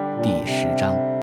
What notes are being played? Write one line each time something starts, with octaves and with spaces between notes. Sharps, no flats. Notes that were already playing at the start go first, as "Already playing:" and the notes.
Already playing: D3 G3 D4 G4
A#2
C3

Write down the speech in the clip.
第十章：